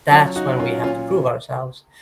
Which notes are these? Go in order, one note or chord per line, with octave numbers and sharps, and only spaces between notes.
F#3 C#4 F4
D#4 F#4
F#3
C#4 F4
A#2 C#4 F4